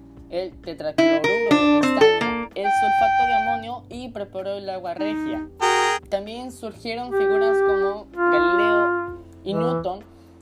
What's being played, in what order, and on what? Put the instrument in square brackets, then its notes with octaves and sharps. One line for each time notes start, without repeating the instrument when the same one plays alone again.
[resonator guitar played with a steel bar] E4
A#4
D4
C4
A4
A#3
[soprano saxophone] G5
[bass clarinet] D#4
[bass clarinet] F#4 [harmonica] G#4 A#4 G5
[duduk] G4
F4
E3